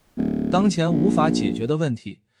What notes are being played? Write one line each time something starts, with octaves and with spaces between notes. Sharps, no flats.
D1
A#1